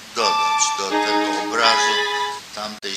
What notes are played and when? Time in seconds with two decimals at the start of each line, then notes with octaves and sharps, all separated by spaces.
0.21 A5 D6
0.88 D#4 G#4
1.61 G#4 G#5 B5 A6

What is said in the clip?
dodać do tego obrazu tamtej